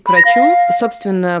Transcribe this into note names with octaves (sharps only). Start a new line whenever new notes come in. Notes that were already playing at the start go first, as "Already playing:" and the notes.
B5
A#6
F5